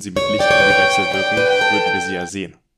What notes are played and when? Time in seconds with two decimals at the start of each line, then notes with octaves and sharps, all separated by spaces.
0.17 C#5
0.40 D5 G5
0.51 C#5
0.60 B4
0.70 C#5
1.13 D5 G5
1.37 B4
1.49 G5
1.61 A4